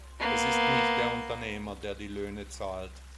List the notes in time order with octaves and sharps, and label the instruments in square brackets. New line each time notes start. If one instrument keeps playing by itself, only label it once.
[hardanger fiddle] A#3 B3